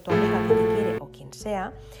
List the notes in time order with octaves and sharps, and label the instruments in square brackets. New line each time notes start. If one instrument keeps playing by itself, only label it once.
[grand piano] A2 F3 A3 [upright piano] G#4
[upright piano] A4